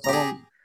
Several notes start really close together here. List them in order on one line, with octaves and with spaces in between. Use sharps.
A#5 G4 G#4